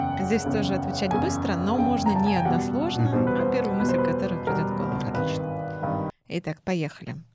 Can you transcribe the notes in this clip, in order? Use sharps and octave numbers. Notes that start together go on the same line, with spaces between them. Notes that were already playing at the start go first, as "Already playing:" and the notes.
Already playing: F#1 E2 C#3 F#5 G5
F#1 E2 C#3
F#1 E2 C#3 G#5
F#1 E2 C#3 G5
A#5
A5
G#5
G5
E2 B2 G3 F#5
E2 B2 G3 C5
B4
C5
E2 B2 G3 B4
C5
B4
E2 B2 G3 A#4
G#1 G2 D#3 B4
G#1 G2 D#3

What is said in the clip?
Здесь тоже отвечать быстро, но можно не односложно, угу. а первая мысль, которая придет в голову. Отлично. Итак, поехали.